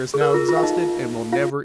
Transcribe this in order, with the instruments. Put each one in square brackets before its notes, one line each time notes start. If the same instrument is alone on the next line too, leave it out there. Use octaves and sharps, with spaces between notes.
[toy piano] G#4
A#4
F4
F4
F5
D#4 D#5
F4 F5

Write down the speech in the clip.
is now exhausted and will never